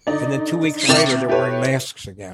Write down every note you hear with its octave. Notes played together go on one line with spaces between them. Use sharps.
D3 D#4 D5
C3 E4 G5 C#6 D6 A6
E4 G4 A4 B4 C#5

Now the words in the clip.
and then two weeks later they're wearing masks again.